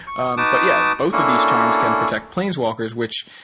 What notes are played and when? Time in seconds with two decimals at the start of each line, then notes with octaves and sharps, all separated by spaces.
0.07 C#6
0.37 D#4 F#4 B4 A5 D6 D#6
1.12 A#3 C#4 D4 E4 F#4 A4